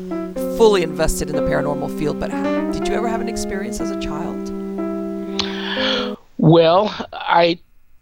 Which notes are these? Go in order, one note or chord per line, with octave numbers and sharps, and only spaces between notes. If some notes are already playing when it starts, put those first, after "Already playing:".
Already playing: F#3
E4
F#3 C4
C4
G3
G3 C#4
D4
D#4
E4
F4
G#3
G3 E4
E4
G3
G#3 C4
B3